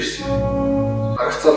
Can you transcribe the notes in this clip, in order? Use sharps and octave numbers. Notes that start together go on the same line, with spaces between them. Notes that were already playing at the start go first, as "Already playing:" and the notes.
B1 A2 C#4